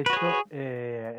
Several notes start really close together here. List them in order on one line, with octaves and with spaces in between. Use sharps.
B4 F#4 C#5 G#4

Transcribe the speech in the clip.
hecho eh,